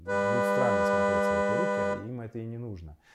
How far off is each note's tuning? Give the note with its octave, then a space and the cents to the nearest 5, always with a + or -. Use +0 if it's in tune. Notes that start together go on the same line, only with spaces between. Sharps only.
G3 +35 B4 +5